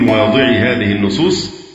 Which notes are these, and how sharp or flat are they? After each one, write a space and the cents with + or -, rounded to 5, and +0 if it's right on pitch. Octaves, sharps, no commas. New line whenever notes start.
E5 +0 G#5 +15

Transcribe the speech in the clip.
واضعي هذه النصوص